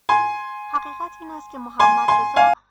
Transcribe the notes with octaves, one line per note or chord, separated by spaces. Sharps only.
G#5 C6
G#5 C6
G#5 C6
F5 G#5